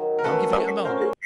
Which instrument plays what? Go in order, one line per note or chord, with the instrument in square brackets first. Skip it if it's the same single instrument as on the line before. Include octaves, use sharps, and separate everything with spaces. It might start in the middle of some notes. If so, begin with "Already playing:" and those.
Already playing: [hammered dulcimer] D#3 F#3
[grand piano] A#4
[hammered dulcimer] A3 C#4 F#4 [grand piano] A4 B4
[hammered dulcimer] A3 C#4 F#4 [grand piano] A#4 C5